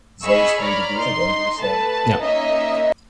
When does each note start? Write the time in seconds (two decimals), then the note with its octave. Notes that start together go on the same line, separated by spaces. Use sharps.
0.23 G#4 D#5 G#5 B5 C#6 E6
0.59 C#5 D5 A#5 B5 F6
0.97 D#4 C6
1.60 A3 B4 A5
2.21 A#3 C#4 D#4 D#5 E5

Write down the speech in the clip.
soll es wohl gewesen sein, würde ich sagen. Ja.